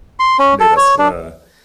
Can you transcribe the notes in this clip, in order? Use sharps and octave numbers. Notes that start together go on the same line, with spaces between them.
C6
C#4
A4
C#5
D4